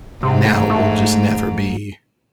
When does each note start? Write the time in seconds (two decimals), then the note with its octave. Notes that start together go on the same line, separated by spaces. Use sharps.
0.22 G#2 C3
0.46 A3
0.70 A3